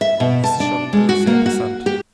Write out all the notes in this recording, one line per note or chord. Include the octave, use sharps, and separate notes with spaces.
E5
B2
A5
D4
G#3
F#4
A#3
F#4
G4